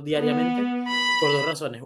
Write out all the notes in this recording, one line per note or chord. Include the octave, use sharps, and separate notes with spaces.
B3
B5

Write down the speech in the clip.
diariamente por dos razones.